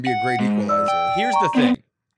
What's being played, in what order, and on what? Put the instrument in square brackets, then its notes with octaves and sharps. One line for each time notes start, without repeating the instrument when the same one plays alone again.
[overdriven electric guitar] F#5
[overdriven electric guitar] G#2 [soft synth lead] G#3
[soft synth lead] D5 [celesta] E6
[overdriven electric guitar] G5
[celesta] A#5 C#6
[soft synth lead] B3 [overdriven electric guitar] C4 B4 [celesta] D5